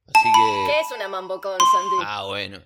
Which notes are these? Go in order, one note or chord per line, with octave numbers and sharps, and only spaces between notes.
A5
B5
C6